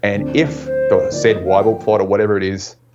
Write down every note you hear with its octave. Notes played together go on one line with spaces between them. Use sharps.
D2 D3 F3 C4 D4
D4
C5
D3 F3 A#3 D#4 D5
D#5
F5
G5
G5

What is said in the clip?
And if the said Weibull plot or whatever it is